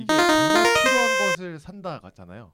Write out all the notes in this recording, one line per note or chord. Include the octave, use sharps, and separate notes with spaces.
D#4
F4
D#4
D#4
F4
A#4
D#5
C5